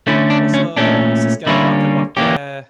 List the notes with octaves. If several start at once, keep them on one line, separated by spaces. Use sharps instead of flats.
D3 A3 C#4 E4
D4
C#4
A#2 A3 C#4 D4
D3 G3 A#3 C#4 E4
E3 A#3 C#4 G4